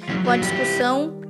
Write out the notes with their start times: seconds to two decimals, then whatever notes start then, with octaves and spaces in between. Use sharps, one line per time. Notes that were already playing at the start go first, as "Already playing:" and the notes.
0.09 F#3 C#4 E4
0.25 F#3 D4 F#4
0.41 G2 E4 G4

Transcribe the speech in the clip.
com a discussão